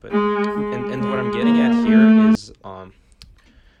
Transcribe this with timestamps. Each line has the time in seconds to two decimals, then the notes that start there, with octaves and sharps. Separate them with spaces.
0.11 G#3
0.54 G#3
0.98 G#3
1.41 A#3
1.84 A3